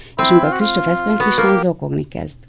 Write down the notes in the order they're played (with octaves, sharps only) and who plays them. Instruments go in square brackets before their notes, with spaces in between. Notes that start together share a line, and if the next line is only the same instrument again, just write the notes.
[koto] C4 [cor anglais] E4
[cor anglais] F4
F#4
F4
[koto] B3 [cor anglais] F#4
[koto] A#3
[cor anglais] G4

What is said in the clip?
és amikor a Kristóf Eszpén kislány zokogni kezd.